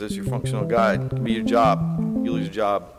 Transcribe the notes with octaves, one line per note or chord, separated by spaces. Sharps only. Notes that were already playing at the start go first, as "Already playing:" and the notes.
G3
C3
C3
E3
G3
C3
C3
A3
C4
E3
E3
A3
C4
E3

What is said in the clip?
it's your functional guide. It can be your job. You lose your job.